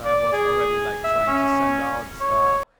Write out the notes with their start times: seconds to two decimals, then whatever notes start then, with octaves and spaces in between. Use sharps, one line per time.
0.05 D5
0.33 G#4
1.04 E5
1.27 C#4
2.20 C#5